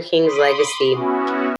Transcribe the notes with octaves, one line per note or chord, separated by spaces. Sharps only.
B5 C6 D6 D#6
B3 C#4 E4 F#4